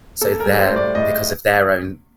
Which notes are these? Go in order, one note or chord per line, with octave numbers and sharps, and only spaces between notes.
A#3 A4
A#4
G3
C5
A2
D5
A2 D#5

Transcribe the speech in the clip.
So they're because of their own